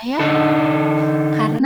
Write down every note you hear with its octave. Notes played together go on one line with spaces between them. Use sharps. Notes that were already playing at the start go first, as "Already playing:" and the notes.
D3 D#4 A4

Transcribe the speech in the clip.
ya? Karena